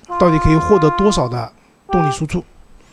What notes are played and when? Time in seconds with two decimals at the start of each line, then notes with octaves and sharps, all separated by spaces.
0.11 F4
1.91 G4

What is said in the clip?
到底可以获得多少的动力输出。